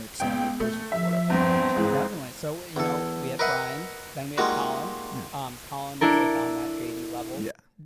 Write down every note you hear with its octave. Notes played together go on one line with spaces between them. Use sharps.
C#2 B3 G5
A3
F3 E5
E2 G2 C4
C#2 G#2 E3 G#4
E2 A4
A#4 B4 D#5 E5 F#5
G3 G#3 A#3 D#4 F4 F#4
D4 E4 A4 A#4